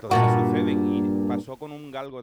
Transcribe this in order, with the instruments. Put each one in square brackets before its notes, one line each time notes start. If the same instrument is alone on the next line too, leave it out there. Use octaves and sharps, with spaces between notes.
[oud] G2 A#2 F#4